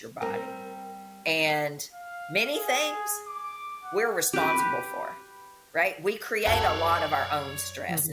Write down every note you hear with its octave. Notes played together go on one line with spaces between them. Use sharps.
G3 C4 A#4
F5
G#4
D6
F#5
G4 B4
F#2 F#3 A3 A4 C#5 D5